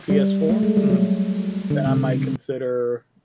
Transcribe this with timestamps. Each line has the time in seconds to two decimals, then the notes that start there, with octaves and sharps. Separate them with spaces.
0.10 G3
0.50 A3
0.63 G#3
0.77 G3
0.90 F#3
1.70 D3
1.86 C3
1.97 C#3